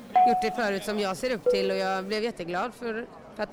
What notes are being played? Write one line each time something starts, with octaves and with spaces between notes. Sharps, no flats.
F#5
B4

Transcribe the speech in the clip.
gjort det förut som jag ser upp till och jag blev jätteglad för, för att